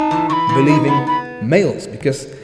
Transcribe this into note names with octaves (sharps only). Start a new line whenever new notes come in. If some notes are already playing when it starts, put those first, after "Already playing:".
Already playing: D#4 A5
E3
E3 B5 C#6
E3
D#4 B5
B3 B5
B3 B5